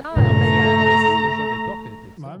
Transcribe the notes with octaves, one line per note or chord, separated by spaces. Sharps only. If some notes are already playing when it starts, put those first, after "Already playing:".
G2 A#2 C#3 A3 A#5